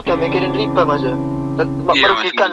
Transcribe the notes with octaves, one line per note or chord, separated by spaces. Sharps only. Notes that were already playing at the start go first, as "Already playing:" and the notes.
C#3 E3 C4 D4